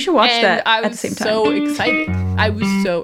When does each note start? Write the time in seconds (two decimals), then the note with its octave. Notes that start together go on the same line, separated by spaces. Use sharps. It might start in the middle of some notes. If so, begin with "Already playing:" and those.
1.45 D4
1.87 D#4
2.08 F#2
2.62 G3